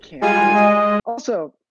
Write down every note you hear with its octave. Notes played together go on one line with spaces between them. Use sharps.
G3 G#3 F4 G#5
G#3 D#5